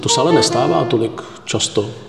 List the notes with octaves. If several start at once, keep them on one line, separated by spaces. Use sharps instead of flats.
A#4
A4
F4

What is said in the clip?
To se ale nestává tolik často